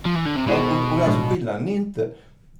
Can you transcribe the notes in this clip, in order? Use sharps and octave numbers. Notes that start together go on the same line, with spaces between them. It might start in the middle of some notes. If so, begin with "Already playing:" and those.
F3
E3
D3
C3
B2 G#3 B3 E4 G#4 C5
A2 F3 G#3 D4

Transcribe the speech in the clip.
Ja, och, och alltså skillnaden är inte